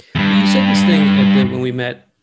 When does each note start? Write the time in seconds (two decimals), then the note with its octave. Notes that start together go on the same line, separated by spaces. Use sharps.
0.15 E2 G2